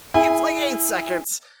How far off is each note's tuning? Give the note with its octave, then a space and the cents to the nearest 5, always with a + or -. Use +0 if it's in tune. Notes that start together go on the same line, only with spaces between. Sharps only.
E4 +0 G#4 +5 G#5 -40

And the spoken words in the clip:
it's like eight seconds